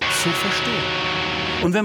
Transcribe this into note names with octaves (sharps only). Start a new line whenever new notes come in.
D#2 F#3